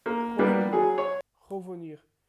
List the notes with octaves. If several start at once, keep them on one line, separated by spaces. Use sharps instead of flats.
A#3
G3 A#3 B3 D4
F#3 G#4
C#5